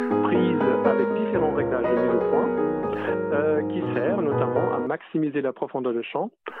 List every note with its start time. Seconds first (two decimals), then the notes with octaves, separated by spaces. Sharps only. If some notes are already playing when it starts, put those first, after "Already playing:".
Already playing: B3 G#4
0.10 G#2 G#4
0.35 B3 A#4
0.60 G#3 G#4 B4
0.84 G#3 A#4 C#5
1.10 G#3
1.34 C#2
1.59 C#2
1.84 F#3 B4 D#5
1.97 A#4 C#5
2.08 F#3 G#4 B4
2.21 G#4
2.33 B3 A#4
2.57 D#3 G#4
2.83 G#2 G#4
3.08 F#3 A#4
3.32 G#2
3.57 G#2
3.82 B2
4.07 A#3
4.31 B2 G#4 B4
4.56 B2 A#4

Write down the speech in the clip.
prises avec différents réglages de mise au point euh, qui sert notamment à maximiser la profondeur de champ